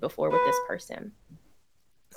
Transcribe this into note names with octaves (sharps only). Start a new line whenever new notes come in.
B4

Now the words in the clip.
before with this person.